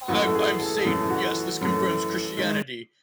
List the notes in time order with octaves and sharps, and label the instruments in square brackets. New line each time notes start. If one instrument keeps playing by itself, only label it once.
[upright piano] F#2 E3 A3 F#4
A4
G#4
A4
G#4
F#2 E3 A3 A4
F#4
F#2 E3 A3
D#3 G#3